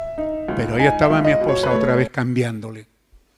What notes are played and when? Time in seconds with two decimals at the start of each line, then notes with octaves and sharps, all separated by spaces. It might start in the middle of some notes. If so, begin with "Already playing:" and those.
Already playing: E5
0.18 D#4
0.48 C#2
0.79 D#4 G#5
1.02 E5
1.10 C#2
1.25 D#5
1.40 B2
1.49 C#5
1.63 B4
1.71 A3 C#5